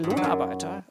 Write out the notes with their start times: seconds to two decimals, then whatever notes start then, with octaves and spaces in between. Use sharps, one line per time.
0.04 G#2
0.10 G2
0.17 F#3
0.24 F#2